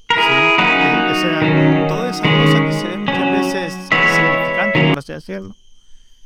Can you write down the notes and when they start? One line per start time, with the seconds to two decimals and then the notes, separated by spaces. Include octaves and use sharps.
0.10 A#4
0.17 E4 G#4
0.58 F#3 A#3 C#4 D#4 F#4
1.42 D#3 F#3 C#4
2.25 D#3 G#3 C#4
3.08 F#3 C#4
3.92 E3 G#3 B3 C#5 E5
4.75 D#3 F#3 A#3 C#4